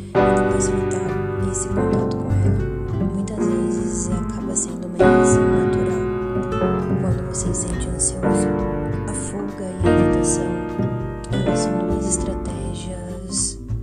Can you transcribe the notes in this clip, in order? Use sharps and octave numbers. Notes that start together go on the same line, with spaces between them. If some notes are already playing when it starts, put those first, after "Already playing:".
B2 G3 B3 D4 F#4
D3 F3 A3 C4
A#2 F3 G#3
B2 G#3 C#4 F#4
F#2 C#3 F#3
G2 D3 F3 A#3 D4
F3 A#3 D#4
F3 A3 D4 F4 A4